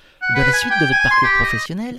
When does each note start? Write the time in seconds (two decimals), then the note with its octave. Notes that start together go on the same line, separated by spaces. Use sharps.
0.22 F#5
0.35 B4
0.53 G#5
0.71 G5
0.91 G#5
1.11 C6
1.23 G4
1.42 D#5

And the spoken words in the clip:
de la suite de votre parcours professionnel.